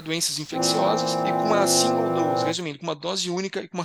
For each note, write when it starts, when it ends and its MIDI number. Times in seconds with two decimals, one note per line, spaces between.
0.53 2.50 46
0.53 2.50 52
0.53 2.50 60